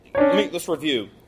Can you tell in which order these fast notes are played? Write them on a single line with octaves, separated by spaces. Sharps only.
C#5 D4 C#4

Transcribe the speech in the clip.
let me let's review.